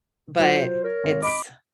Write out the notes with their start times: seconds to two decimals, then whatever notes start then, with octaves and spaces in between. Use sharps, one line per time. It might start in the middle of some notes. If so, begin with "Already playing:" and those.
0.39 F#3 F4 C5
0.84 A#4 C#5
1.04 G#1
1.23 D#5 B5 D6 D7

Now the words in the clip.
but it's